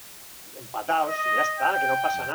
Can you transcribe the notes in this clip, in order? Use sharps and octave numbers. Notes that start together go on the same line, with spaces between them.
D#5
G5